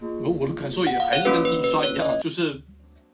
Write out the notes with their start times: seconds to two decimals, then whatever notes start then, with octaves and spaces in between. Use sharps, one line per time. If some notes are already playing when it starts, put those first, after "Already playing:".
Already playing: A#3 F4 G#4
0.87 F#5
1.00 F5
1.13 C#5
1.25 A#3 C#4 F#4 B4
1.45 B4
1.64 B4
1.83 C#5
2.02 D#5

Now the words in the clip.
我我的感受也还是跟第一刷一样，就是